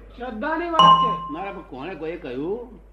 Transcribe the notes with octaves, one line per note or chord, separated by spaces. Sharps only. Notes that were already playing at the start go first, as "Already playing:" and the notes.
C6